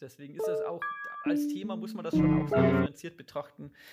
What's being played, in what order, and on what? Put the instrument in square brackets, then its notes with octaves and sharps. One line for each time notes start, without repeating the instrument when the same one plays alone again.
[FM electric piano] A4 D#5
D6 G#6
D4
A3
[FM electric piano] G1 F3 D#4 [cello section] D3
[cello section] F#2 C3 [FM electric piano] G#4 E5 F6